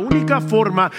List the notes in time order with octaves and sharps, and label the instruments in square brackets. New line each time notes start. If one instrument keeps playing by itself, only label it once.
[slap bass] D#3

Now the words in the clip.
única forma